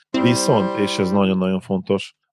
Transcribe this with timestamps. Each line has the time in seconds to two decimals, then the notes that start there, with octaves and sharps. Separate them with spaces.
0.14 G3 C4 E4 C5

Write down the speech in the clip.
viszont, és ez nagyon-nagyon fontos,